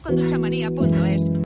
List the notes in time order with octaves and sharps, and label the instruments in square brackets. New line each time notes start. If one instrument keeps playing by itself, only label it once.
[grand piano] E3 B3 F#4
F#2 E3 G#3